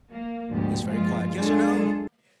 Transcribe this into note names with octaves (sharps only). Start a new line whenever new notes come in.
A#3
D2 G#2 B2 F3 G4
G2 A#2 F3 G#3 F4
F#3 G#3 D4 F4 G#4 A4